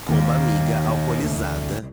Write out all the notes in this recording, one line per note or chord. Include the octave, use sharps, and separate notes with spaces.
D#2
D2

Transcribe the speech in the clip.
com uma amiga alcoolizada,